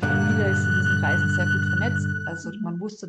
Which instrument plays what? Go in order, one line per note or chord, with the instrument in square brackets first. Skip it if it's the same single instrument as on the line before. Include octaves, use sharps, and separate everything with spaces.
[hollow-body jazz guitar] G2 A#2 D3 [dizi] F#6